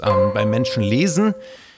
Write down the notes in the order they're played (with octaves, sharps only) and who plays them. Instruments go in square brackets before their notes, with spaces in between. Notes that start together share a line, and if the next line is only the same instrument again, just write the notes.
[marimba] C5 C6